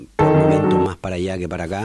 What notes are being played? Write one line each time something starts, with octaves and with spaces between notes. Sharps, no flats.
D#3 A4
D#3
D4
F#3